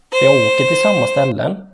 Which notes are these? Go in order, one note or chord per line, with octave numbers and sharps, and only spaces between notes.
C5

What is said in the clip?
För jag åker till samma ställen.